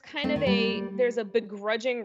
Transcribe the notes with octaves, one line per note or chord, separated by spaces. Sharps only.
A3 C4
D#3
G3 A#3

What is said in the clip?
kind of a there's a begrudging